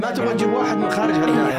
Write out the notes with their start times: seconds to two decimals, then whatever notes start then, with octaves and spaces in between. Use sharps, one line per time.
0.19 A#2 A#4
0.39 G#3 D#4 G#4
0.61 C#3 D#4
0.81 G#3 D#4 F#4
1.02 D#2 D#4
1.12 F#4
1.23 D#3 A#3 D#4
1.33 G#4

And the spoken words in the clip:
ما تبغى. تجيب واحد من خارج إيه هالدائرة.